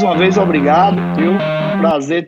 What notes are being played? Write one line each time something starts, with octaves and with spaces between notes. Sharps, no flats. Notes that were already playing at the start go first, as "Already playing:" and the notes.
Already playing: F5
F2
F2
F2
F2
F2
G3
D#3 D#5
G3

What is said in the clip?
uma vez, obrigado, viu? Prazer